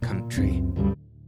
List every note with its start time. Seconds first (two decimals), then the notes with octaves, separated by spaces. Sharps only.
0.02 A#2
0.36 C#2 F#2 C4
0.76 D2 G2 C#3 G3